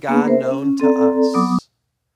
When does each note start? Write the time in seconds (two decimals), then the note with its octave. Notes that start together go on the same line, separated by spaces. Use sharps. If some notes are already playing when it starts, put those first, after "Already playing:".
0.08 A#3 B3 D4 G#4 B4
0.26 A#4 C5 E5
0.51 C#4
0.80 C4 A4 D5 A#5
1.34 F#3 B3 D6 D#6